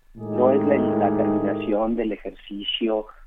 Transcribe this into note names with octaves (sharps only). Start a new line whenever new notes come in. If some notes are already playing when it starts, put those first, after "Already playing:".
A2 D#3 G#3 A3 G4 G#4